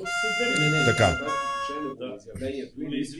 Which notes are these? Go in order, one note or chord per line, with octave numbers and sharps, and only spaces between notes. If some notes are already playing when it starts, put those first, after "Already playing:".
F5
C#5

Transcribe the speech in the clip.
Не, не, не, така. Това е по отношение на волеизявлението.